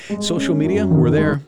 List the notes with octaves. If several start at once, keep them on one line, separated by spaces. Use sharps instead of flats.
G#3
C#4
F#2
D#3
G#3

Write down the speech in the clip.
Social media, we're there.